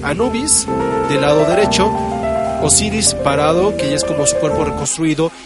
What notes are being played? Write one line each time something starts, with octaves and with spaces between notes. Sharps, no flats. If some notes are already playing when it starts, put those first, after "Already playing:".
Already playing: E1 D2 C3 G3 A#3
A4
C2 C3 E3 A3 C4 A4
A#4
A4
A4
C5
D5
E5
G5
D2 C3 G3 A#3 A5
A5
G5
F5
E5
F5
G5
E1 E2 C3 F5
D5
C5
A#4
C5
E2 E3 G3 A#3 D5
D5
C5
C5
D5
D5
C5
E1 D2 D3 A4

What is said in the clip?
Anubis del lado derecho Osiris parado, que ya es como su cuerpo reconstruido,